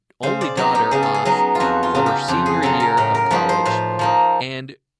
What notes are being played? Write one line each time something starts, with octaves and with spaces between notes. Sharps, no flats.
C#3 C5
D5
F#3 B3 D#4 C#5
G4
C#3 G#4
A4
G#4
F#3 B3 D#4 G#4
F4
F2 F#4
F4
C#3 F#3
G4
F2 G4
G#4
C#3 F#3 A4
A#4
A2 A#4
A#4
F3 A#3 D#4 B4
C5
A2 C5
F3 A#3 D#4